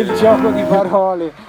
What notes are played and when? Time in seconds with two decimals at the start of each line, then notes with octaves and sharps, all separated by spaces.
0.09 F#2 A4
0.19 F2 A2
0.30 F2 C4
0.41 F#2
0.52 D#4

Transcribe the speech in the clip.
Il gioco di parole